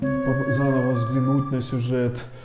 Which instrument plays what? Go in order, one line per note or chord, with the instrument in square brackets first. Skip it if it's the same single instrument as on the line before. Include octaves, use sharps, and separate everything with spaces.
[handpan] C4 [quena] C#5
[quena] D6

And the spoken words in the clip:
заново взглянуть на сюжет,